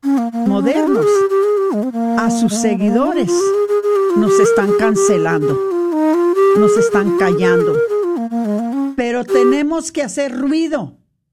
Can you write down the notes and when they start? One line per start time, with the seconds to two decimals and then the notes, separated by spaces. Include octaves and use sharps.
0.04 C#4
0.18 A#3
0.32 A#3
0.46 C4
0.60 C#4
0.74 D#4
0.87 G4
0.95 A#4
1.02 G#4
1.16 G4
1.30 G4
1.43 G#4
1.57 G4
1.72 G#3
1.83 C4
1.92 A#3
2.50 G#3
2.56 A#3
2.79 G#3
2.88 A#3
2.99 C4
3.06 D#4
3.12 F4
3.26 F4
3.40 G4
3.54 G#4
3.68 G#4
3.83 G#4
3.96 G4
4.10 F4
4.25 G4
4.45 A#4
4.62 G4
4.66 G#4
4.81 G4
4.94 G4
5.08 G#4
5.29 G#4
5.41 G#4
5.50 G4
5.71 F4
5.92 D#4
6.14 F4
6.35 G4
6.56 G#4
6.77 A#4
6.91 G#4
7.05 F4
7.19 G4
7.32 G#4
7.40 A#4
7.60 G#4
7.74 A#4
7.89 G#4
8.03 F4
8.17 A#3
8.30 A#3
8.45 G#3
8.59 A#3
8.73 C#4
9.30 G4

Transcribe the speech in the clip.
modernos, a sus seguidores nos están cancelando nos están callando. Pero tenemos que hacer ruido,